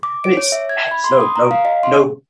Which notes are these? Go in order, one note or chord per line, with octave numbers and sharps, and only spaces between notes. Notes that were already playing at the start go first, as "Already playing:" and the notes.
D6
D7
C#5
E5
G#6
B5
C6
D#6
A#5
F5
D#5
C6